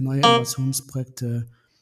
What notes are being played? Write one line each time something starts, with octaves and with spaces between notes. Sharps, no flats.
A#3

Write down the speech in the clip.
neue Innovationsprojekte